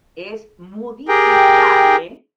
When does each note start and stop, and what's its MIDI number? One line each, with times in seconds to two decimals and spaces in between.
1.08 1.96 67
1.08 1.96 68
1.08 1.96 70
1.08 1.96 79